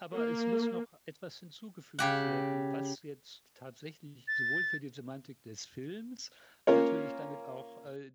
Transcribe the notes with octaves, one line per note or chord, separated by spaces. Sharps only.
A#3
C#3 G4 F#5
A6
A#3 C#4 F4 A#4 C#5